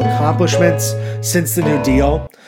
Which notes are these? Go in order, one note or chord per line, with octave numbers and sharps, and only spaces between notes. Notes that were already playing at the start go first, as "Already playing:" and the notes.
A2 B3 F#5
G#4 C#5
D2 B4
C2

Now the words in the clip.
accomplishments since the New Deal,